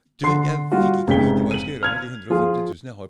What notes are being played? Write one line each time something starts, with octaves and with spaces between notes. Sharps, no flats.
D3 C6 C7
G3 F4 F#4
F1 G#2 C#3 G5 B6 G7
D#7 F#7
F6 G#6 F7
F3 F4 G#4